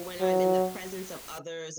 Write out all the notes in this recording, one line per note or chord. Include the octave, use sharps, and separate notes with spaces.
F#3